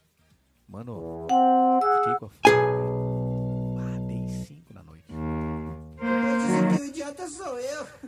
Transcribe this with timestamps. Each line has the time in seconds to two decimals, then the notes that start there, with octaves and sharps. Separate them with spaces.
0.95 E2
1.29 C4 F#5
1.81 G#4 F#5 E6
2.45 B1 G#4 G#5
5.12 D#2
6.01 A#3 C5
6.45 D#3 F3 F#3